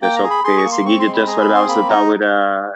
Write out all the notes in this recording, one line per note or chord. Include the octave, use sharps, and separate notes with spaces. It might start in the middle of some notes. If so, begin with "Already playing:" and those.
A#3 G5
A#5
G#4
B5
G#4 C6
C#6
A#3
C6
C4 C#6
C6
G#3
B5
G#4 A#5
B5
C4
C6
A#3 B5
D#4 A#5